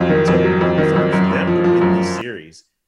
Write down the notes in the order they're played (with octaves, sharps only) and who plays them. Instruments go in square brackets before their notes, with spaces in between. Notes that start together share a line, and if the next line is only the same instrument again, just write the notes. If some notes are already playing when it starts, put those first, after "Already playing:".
Already playing: [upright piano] F2 F#3 F4
D#3
F2
F#3
F2
D#3
F2
F#2
F#2
F3
F3
F#2